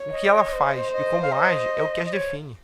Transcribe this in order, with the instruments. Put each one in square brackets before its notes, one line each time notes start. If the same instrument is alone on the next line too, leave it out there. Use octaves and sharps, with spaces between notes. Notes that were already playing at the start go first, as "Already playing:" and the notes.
Already playing: [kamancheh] C#5
[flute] D#5
[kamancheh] C5
[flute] D#5
F5
D#5
D#5
C#5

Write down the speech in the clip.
O que ela faz e como age é o que as define.